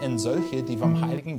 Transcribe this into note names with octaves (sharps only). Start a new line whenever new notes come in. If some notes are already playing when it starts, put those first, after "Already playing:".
Already playing: E4
E4
E3